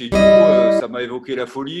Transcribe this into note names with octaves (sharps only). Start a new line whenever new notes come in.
G3 E4 D#5